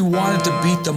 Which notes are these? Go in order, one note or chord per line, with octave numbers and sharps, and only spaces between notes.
A#2 E3 F4 C6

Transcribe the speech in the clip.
wanted to beat them